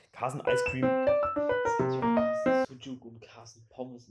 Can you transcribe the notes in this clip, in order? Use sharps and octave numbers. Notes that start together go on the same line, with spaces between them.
B4
E7
C4
D5
E6
D4
B4
A#4
C3
A#3
D#5
C4